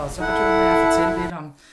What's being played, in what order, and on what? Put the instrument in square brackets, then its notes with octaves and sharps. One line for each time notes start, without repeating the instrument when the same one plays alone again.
[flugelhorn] E4 [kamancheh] A4 [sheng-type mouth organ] F#5